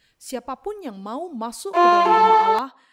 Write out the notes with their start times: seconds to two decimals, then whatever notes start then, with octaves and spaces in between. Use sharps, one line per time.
1.75 F4
2.09 A4